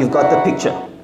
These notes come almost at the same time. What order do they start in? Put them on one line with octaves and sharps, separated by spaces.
F#4 E4 F#5 D#4